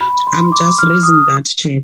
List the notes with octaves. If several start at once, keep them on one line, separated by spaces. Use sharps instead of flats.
B5
C6
D6
F6
D#6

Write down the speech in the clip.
I'm just raising that, Chair.